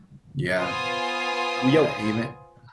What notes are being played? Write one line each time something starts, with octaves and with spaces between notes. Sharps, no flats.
B3 F4 C5 G#5 D#6